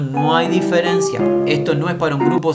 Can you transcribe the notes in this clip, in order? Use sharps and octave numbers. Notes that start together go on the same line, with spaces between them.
B3 G#5
G3 E4 E5 A5
G4 G#5
C#2 G#3 F4 C#5 D#5
B3 F4 F#4 A#5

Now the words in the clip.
no hay diferencia. Esto no es para un grupo